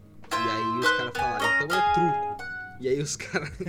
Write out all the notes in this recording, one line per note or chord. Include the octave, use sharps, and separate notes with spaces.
E4 F4 C5 E5
D#4 B4 C5 F#6
B3 G#5
C#4 D#5 A#5
G#4 D#5 F5
F#5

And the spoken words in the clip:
E aí os caras falaram, então é truco. E aí os caras